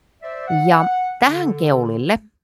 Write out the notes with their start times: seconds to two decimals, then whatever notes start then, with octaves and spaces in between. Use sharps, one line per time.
0.23 C5 D5 E5
0.48 F#5
1.27 D3